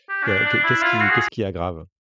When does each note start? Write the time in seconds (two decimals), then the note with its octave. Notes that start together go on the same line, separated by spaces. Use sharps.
0.09 G4
0.23 C#4
0.27 D4
0.46 D4
0.64 E4
0.82 F4
1.00 F#4
1.10 G#4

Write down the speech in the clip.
qu'est-ce qui, qui aggrave?